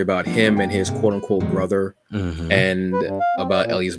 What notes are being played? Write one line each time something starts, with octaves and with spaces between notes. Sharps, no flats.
F3 A3 B3 D4 F4
D2 A3 C4 F4 D5
F#2 A#3 G5
G#2 C3 A#3
B4
E2 A2 C3 F#3 G#3 B3
B4
G2
F5
C4
D5
A#2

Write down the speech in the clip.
about him and his quote unquote brother Mhm. and about Ellie's